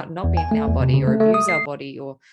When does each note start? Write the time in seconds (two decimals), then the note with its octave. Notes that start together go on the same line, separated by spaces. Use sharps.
0.24 E2
0.37 G#5
0.51 A3
0.68 E2
0.80 C3
0.94 C#3
1.07 A3
1.20 A3
1.34 D#6
1.49 C7